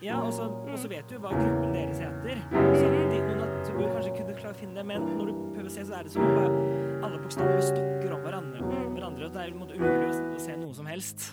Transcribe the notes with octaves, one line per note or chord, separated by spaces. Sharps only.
A#2 F#3 A#3 C#4
E2 C#3 E3 A#3
F#2 C#3 G3 B3 E4
A#2 F#3 C#4
G2 E3 A#3
C#3 E3 G3 A#3 E4
C#3 G3 C#4 F#4
E2 B2 F#3
E3 B3 F#4 B4